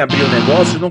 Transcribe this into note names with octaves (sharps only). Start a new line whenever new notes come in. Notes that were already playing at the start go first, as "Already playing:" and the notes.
A2 F3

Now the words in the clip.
abrir um negócio não